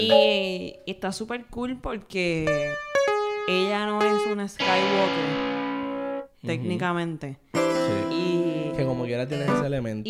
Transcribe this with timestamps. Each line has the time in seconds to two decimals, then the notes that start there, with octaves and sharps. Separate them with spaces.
0.10 C#5 D5 G#5
2.47 D5
2.95 C#5
3.08 G#4
4.01 G#4
4.60 C#4 B4
7.55 E3 D4 E4 G4 C5 D6
7.70 C4 B4
9.32 E3
9.48 G3 B3 D4